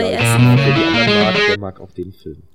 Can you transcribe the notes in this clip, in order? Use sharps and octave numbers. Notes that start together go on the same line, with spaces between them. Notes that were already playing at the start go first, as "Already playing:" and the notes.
A#2
B2
C#3
E3
A#3
G#3
F#3
G#3